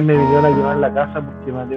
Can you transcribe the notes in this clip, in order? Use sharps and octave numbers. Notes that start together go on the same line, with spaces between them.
E2 A#4
G#3